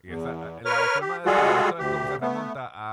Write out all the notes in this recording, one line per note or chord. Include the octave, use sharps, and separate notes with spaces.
E2
A#4 B4 C#5 F6
G4
G3 G#3 F4 F#4 G#4 A4
D2 G4
A3 B3